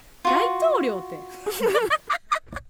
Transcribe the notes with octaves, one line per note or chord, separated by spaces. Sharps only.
F4 F#4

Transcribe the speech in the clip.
大統領って